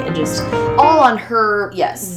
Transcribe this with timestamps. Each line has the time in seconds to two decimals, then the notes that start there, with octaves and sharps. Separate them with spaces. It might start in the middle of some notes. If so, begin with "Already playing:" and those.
Already playing: A#1 C4 C5
0.08 F3
0.23 G#2
0.38 A#1
0.52 G#2 A#3 A#4
0.67 A#1
0.82 F4